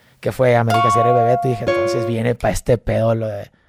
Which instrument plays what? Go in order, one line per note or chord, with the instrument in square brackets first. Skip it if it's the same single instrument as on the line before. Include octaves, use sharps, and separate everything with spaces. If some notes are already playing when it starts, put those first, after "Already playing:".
[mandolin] F5 C#6
[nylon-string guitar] F4 C#5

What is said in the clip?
que fue América Sierra y Bebeto. Y dije, entonces viene para este pedo lo de,